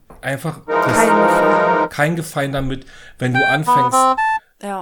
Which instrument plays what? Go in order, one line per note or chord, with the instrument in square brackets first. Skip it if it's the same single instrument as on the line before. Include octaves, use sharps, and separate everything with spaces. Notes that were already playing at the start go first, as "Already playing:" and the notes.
[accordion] E3 F3 G#3 D#4 A#4
[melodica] G5
B3
C4
A5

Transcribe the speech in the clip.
einfach das, kein Gefallen. Kein Gefallen damit, wenn du anfängst ja.